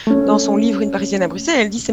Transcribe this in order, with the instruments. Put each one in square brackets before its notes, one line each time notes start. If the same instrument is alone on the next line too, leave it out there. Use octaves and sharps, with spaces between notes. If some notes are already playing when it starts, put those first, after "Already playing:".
[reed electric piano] A3 C#4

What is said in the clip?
dans son livre Une Parisienne à Bruxelles. Elle dit c'est